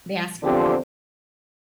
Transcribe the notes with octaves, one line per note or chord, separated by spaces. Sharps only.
E2 D3 F3 C4 G4